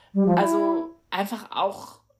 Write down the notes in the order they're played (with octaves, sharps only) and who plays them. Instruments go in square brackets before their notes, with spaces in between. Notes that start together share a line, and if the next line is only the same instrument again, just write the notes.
[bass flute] G3
F3
E4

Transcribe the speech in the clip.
also einfach auch